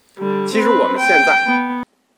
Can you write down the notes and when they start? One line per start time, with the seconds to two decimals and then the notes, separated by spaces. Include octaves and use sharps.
0.19 D3 G3
0.55 C4 B4
0.98 G5
1.47 B3